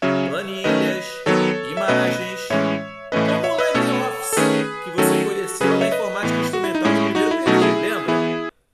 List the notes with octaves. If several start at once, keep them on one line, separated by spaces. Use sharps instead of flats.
C#3 F#3 C#4 C#5 E5
D#3 A3 C#4 B4 D#5
D#3 F#3 B3 A4 C#5
E5
B2 A3 C#4 B4 D#5
A2 E3 G#3 C#4 C#5 E5
A2 E3 A3 C#4 B4 D#5
B4 D#5
C#5 E5
B4 D#5
B2 A3 C#4 A4 C#5
A4
D#3 A3 C#4 G#4 B4
D#3 F#3 A3 C#4 F#4 A4
C#3 F#3 C#4 G#4 B4
B4 D#5
C#5 E5
B4 D#5
A2 E3 B3
F#4
E4
D#4
A2 G#3 C#4 E4
D#4 F#4
E4
B2 F#3 A3 C#4 D#4 F#4
E4 G#4
E3 B3 E4 G#4